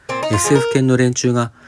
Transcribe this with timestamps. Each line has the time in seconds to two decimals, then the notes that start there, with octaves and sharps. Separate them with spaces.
0.09 A#2 C4
0.23 D#4
0.33 F4
0.44 F3 G#3
0.55 A#4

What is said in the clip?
SF 犬の連中が